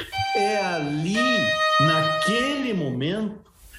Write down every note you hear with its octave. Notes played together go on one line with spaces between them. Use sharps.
G5
D#5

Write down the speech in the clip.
É ali, naquele momento,